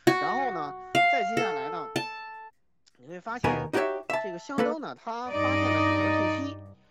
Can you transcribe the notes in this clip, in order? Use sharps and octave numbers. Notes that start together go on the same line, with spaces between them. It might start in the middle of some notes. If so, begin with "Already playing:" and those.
F#4
F5
A4
A5
D#2 B2 B3 D#4 A#4 G#5
D#4 F#4 G4 A#4 C#5 E5
E5 A5
A#3 A4 B4
G2 D#4 D5 D#5